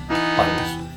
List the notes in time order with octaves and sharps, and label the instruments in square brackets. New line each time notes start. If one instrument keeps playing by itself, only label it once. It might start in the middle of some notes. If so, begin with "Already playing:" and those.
[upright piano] E3 [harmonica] B3 [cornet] D#4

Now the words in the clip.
あります。